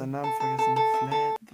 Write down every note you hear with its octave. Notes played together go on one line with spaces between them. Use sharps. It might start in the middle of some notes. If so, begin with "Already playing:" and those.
A4
A4
A4
A4
E5
A4